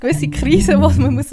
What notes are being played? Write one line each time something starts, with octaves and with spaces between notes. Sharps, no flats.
D3
B1
G3
F2
A2